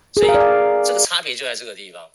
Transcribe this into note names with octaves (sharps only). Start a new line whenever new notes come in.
G#4
A#4
F5
D5
F5